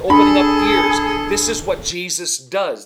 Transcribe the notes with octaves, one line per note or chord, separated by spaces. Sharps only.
D4 G#4 A4 B5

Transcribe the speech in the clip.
opening up ears. This is what Jesus does.